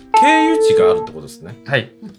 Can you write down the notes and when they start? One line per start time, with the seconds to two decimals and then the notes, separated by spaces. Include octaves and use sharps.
0.14 A4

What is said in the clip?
経由地があるってことですねはい。